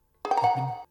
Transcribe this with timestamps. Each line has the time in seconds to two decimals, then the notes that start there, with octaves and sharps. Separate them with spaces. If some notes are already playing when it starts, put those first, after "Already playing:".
0.25 G#4
0.31 G5
0.37 A#5
0.44 F#5